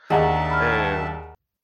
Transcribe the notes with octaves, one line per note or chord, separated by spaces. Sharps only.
D#2 D4 G#4 D#5 E5 F#5 A5 A#5
B5 F6